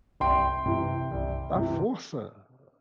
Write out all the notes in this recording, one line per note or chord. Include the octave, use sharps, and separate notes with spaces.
C2 G5 C6
C3 E3
C2
C3 E3